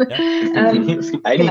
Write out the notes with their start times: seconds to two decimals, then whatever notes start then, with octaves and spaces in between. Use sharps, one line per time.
0.19 E4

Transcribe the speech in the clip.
Ähm, Einiges